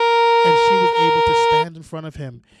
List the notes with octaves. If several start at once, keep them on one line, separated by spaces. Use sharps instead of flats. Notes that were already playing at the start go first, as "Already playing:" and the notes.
Already playing: A#4
A#4